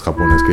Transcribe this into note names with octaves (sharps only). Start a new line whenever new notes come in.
E4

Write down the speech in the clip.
japonés que